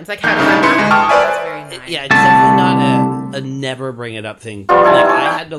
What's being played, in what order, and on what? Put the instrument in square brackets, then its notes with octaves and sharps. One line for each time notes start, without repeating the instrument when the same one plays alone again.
[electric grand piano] A#1 D#3 G6
A2 C#3 G3 D4 D#4
E4 B4 C6 C#7
D2 G#3
G5 A5 C#6 D#6 F6
B4 C5 D5 E5 G#5
[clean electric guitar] C2 D3 A3 A5
[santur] F3 G3 B3 F4
D#4 E4 G#5 A5
C#5
G5